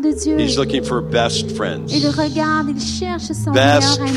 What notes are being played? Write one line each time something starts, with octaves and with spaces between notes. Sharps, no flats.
G#4
D2 G4 A4
G#4 A#4
C#3
A#4 C5
A3
A4 B4
D#3
G2 G#4 A#4
A#4
A3 G4 A4
D#3 G#4 A#4
C3
F2
A3
A3
E2
G#3
A2
A2
E3 A4 B4